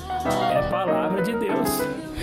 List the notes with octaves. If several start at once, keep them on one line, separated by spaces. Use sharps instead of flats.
F#5
B2 G3 B3 D#4 E5
F5
D#5
D5
D5
F#3 A#3 D#4 D#5
A#4
B4
A#4
D3 G3 C4 E4 A4
G#4
B4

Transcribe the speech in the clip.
É a palavra de Deus.